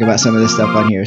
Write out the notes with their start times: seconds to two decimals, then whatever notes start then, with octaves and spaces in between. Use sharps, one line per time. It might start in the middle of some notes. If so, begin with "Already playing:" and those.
0.02 C3 F5 G#5
0.22 D6 F6
0.43 F3 A#3 D6 F6
0.63 C6 D#6